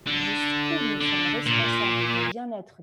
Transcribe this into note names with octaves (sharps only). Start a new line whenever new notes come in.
D3
D3
A#2